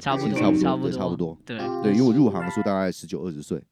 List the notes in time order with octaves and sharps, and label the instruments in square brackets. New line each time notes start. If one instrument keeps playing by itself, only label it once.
[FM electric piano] C#3 E3 G4
[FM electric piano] C3 F#3 [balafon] D#4
[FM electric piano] C3 F4 G4
F5 A5 B5